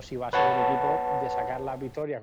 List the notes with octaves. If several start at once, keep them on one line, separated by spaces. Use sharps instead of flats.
B4 C#5 F#5 A5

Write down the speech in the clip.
si va a ser un equipo de sacar las victorias